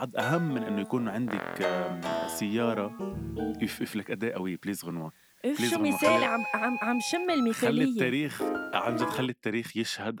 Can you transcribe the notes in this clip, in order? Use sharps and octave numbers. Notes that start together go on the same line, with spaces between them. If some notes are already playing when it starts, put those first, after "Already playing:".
B4 F#5
A3
G1
F1
F#3 G3 D4 D#5
E2 A3 E4 G4
A#3 A4 E5
G#5 C#6 D#6
G3 F#4 A#4 D5
D2 A2 E3
A3 A#3 D#4 F#5 G5
G#5
G#5
C5
E6
G#3 C4 D#4 F4 G4 A4
F6
D5
A#3 D#4 E4
B4 G#5 B5 C6 D6 G#6
A4